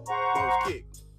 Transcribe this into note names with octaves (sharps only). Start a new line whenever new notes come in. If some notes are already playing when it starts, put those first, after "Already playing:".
C5 F#5 A#5 C#6